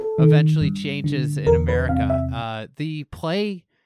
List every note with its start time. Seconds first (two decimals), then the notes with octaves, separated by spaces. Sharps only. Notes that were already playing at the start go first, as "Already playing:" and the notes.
Already playing: A4
0.18 D#3
0.61 G2
1.04 D3
1.47 E2 A#4
1.68 B4
1.89 C3 F5
2.10 E5